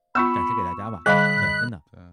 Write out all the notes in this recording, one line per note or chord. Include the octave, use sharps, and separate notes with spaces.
B3 F4 B5 C#6 E6
D3 G3 D#5 F5 B5 F#6 B6